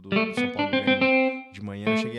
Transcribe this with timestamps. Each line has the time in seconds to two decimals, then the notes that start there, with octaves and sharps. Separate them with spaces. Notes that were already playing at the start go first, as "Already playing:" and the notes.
0.12 G3
0.16 A3
0.37 B3
0.59 D4
0.73 C4
0.87 C4
1.01 C4
1.87 A3